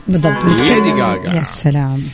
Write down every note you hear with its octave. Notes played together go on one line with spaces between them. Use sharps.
G#3
B2
G#3
D3
F#2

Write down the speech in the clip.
بالضبط ليدي غاغا. يا سلام.